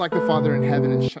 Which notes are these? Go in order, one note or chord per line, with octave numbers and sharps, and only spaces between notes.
A3 A4 B4
C3
C3
C3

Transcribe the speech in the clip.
like the Father in heaven has